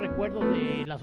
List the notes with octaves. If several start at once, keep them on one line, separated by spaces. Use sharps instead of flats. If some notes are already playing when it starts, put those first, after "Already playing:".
Already playing: B3 C#4
A3 B3